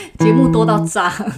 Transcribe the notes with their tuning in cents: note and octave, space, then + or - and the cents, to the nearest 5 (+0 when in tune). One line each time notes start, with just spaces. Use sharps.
E3 -10